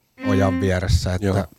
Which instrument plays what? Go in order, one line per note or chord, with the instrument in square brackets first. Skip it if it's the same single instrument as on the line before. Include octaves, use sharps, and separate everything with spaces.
[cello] C4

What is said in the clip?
ojan vieressä, että Joo.